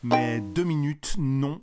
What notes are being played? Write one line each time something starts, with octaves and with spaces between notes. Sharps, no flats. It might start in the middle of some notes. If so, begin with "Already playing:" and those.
D#4 B4 G5